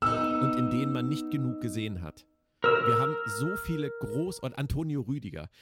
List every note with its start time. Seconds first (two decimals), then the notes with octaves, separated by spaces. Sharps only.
0.02 B3 D#4 E6
2.64 A#4 E6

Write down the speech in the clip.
und in denen man nicht genug gesehen hat. Wir haben so viele groß und Antonio Rüdiger.